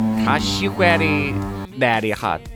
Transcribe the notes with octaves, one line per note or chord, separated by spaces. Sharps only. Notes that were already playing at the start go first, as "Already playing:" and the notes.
Already playing: A2
G2
G2
G2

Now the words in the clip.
她喜欢的男的哈，